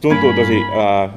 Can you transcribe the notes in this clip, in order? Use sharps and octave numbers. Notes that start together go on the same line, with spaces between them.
G2 A#3 C#4 B5 G#6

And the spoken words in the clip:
tuntuu tosi äh,